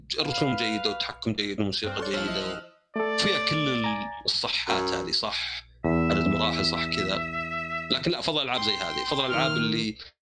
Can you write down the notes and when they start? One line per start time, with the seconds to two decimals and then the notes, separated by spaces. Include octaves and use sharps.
0.23 B4 F5
1.84 G2 C4 F6 F#6
1.99 A4 C#5 D5 C6 C#6
2.14 A#1 C#4 F4 C5 A5 E6 F6 E7
2.28 E4 D#5
2.40 F7
2.96 A3 A4 D5
3.84 G#5 A#5
4.68 F#2
5.84 E2 E5
8.53 G5 C6
9.30 D#3 F6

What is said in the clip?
الرسوم جيدة والتحكم جيد والموسيقى جيدة وفيها كل الصحات هذه صح؟ عدد مراحل صح كذا. لكن لا أفضل ألعاب زي هذه أفضل الالعاب اللي